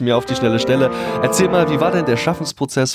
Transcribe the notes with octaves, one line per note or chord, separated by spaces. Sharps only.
G4
C4
A#3 C4
G3
F3
F3
E3 A3
E3
D3 A#3
E3
F3
C4
D4